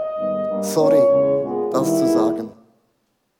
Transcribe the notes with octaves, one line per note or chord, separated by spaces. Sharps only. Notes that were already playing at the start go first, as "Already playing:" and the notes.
Already playing: D#5
G#2 D#3 G3 B3
G2 G3 A#3
A#2 A#3 C#4 C#5
E2 C#3 G#3 C#4
A#2 G#3 B3
D#2 D#3 G3 B3 E4
E2 D#3 G#3 B3